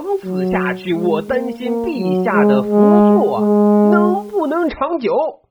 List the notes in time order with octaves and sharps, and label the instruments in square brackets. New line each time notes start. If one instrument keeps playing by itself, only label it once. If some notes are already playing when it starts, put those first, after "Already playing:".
[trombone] F#3
G#3
A#3
A#3
F#3
G#3
G#3
G#3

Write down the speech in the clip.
此下去，我担心陛下的福座能不能长久？